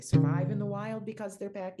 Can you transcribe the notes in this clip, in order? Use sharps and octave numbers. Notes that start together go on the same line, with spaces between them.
C3 D#3 C#4